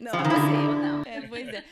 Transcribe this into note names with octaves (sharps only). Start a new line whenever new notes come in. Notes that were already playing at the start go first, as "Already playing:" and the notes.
F3
C#3
D#3
E4
D3